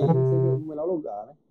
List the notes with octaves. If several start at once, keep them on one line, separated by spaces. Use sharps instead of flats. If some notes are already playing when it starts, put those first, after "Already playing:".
C#3
E3
C3